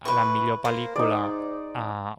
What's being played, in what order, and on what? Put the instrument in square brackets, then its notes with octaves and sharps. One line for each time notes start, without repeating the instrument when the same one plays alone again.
[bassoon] E3 [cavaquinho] B4 C#6
[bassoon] A#3 [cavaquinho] C5
[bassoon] G#2 [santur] D#4 D5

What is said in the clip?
la millor pel·lícula a